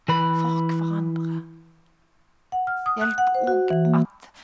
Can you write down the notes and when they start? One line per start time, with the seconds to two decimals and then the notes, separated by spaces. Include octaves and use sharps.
0.08 E3 B4 B5
2.52 F#5
2.67 F6
2.86 D#6
3.01 F#6
3.18 F#5
3.35 C5
3.47 F#4
3.70 E3
3.85 A#3